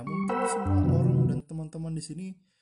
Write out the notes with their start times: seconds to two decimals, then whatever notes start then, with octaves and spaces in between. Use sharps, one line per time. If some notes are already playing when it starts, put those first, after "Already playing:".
0.07 G3 C#6
0.29 A#4 C5 F#5 G5 B5 E6
0.65 F#2 D4
0.83 C3 D#3 F3 F#3 B3